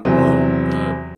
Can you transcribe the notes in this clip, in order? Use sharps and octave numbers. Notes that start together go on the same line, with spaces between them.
E2 C3 F#3 C4